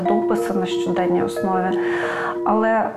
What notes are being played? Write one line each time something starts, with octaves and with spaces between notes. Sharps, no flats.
F4 F5
F4
A#4
A#4
F4
F4
F4
A#4
A#4 D#5
A#4
F4 D5
F4
A#4 D#5
A#4
F4
F4